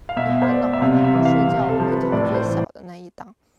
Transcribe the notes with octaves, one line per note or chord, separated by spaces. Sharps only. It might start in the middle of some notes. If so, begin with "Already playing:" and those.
F5
B2 E5
C5
D5
E5
C3 F5
E5
E3
F5
C3
A4
F3
B4
A2 D5
C5
E3